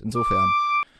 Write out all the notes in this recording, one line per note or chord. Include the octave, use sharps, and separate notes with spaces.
D6